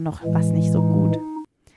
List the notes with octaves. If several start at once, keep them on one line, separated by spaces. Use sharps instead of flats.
A2 E3 G#3
D#4